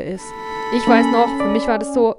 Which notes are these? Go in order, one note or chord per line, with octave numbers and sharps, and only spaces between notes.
A4 B5
A#3 C#4
D5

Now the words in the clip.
ist. Ich weiß noch, für mich war das so